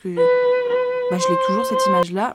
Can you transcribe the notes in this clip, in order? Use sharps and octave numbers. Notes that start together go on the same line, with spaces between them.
B4
B4
C5
C5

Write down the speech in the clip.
que bah, je l'ai toujours cette image-là.